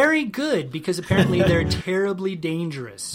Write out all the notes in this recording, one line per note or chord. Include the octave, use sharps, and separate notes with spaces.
G#2 C#3 F#3 A#3
E2 G2 D3 F#3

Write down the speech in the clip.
Very good, because apparently they're terribly dangerous.